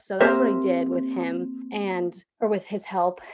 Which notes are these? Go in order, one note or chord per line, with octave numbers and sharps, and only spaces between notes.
A#3 C4 G4 A#4 C5 E5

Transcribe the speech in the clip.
So that's what I did with him and or with his help.